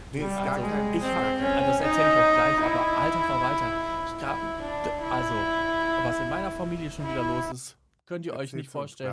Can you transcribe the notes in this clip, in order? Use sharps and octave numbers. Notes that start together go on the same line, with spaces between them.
G3
G#3
C4
C#4
D#4
E4
E4
D4
E4
E4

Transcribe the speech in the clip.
Nee, ist gar also kein ist ich hab, gar kein also das erzähle ich euch gleich, aber alter Verwalter, ich also was in meiner Familie schon wieder los ist, könnt ihr euch Erzähl's nicht uns vorstellen.